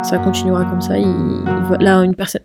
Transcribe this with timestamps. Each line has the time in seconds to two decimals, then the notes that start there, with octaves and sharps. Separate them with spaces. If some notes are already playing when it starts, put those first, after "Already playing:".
Already playing: F#3 A#3 F#4
0.17 F#2
0.61 F#3 A#3 F#4
1.03 F#2
1.46 F#3 A#3 F#4